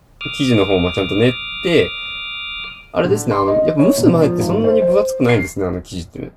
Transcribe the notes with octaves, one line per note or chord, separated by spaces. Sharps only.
D6 D#6 F6
D3
C6
D#5
C#5
E1
F3
G#1
C5
C5
C7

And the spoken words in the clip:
生地の方もちゃんと練って、あれですね、あの、やっぱ蒸す前ってそんなに分厚くないんですね、あの生地ってね。